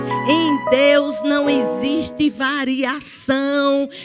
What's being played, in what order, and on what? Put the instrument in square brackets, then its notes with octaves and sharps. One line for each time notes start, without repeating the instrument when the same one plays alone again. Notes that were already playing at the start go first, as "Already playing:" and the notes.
Already playing: [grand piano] B2 G#3 C#4
[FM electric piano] B5
B5
B5
D#5
[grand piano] D#3 B3 G#4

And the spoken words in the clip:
Em Deus não existe variação.